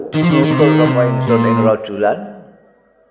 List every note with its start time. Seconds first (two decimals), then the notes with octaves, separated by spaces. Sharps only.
0.14 D#3
0.23 F3
0.30 D#3
0.43 D#3
0.50 C3
0.58 D#3
0.85 C3
1.28 A#2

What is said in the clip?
nutur sapa ingsun ing rajulan